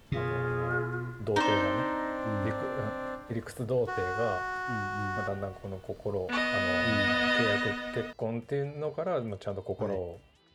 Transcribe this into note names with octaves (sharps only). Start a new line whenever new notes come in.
B2 F4 G#4
C4 D4 D#4 C5
F#4
B3 D#5